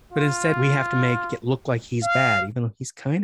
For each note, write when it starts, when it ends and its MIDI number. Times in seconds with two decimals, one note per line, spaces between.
0.13 1.34 65
2.03 2.43 77